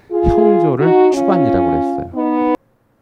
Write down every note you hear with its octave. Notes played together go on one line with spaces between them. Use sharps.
F4 G#4
D#4 F#4
C#4 F4
B3 D#4